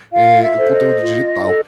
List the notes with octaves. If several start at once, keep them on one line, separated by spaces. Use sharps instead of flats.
F4 F5
E5
A4 C5
D#5
F4
A4